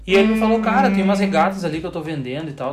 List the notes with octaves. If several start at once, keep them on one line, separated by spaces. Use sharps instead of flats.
A3
G3